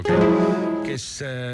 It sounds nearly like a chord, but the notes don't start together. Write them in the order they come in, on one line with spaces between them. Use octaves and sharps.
G#4 F3 F#3 G#3 E4